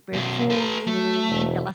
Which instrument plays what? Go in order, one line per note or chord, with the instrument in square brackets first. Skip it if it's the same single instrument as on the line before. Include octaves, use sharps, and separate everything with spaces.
[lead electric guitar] F#2 B2
A4 B4
[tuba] F#3 [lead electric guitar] A3
[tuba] E1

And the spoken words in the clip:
perfume, aquela